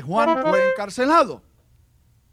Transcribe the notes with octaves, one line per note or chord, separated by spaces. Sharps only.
D4
E4
C4
D#4
C5